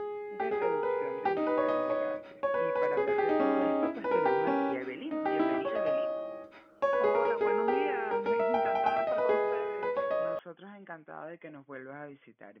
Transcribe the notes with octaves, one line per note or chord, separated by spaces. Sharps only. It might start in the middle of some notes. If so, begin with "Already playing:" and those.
Already playing: G#4
G4
G#4
A#4
B4
G4
D#4
B4
C#5
D#5
C#5
C#5
B4
B4
G#4
G#4
G4
D#4
C#4
D#4
E4
B4
A#4
G4
C#4
D#4
G4
E4
G4
C#5
D#5
D#5
C#5
B4
G#4
A#4
A#4
G#4
A#4
G4
A#4
A#4
E5
G5
E5
G5
G5
E5
D#5
B4
G#4
B4
C#5
D#5